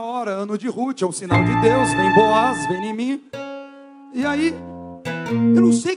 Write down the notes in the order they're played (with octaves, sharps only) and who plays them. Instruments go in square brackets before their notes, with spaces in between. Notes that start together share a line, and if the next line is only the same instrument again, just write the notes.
[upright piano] A#1 C7 [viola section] A5
[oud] C#4
F2
E3 B3 E4
A#2 A#3 A#4